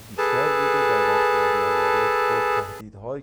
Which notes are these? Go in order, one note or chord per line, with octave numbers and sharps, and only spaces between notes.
G#4 A4 B4 A5